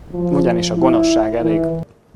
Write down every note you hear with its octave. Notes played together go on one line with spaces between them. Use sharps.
F3
E4
E3